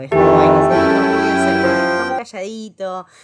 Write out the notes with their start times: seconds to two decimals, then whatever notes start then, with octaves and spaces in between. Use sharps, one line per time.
0.12 F2 D#3 E3 A3 G4
0.70 F#2 C#4 E4 G5
1.63 F3